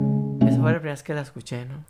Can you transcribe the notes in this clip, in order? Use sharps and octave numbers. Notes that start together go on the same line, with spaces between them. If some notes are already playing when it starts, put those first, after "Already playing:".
Already playing: C#3 G#3 C#4
B2 A3 C#4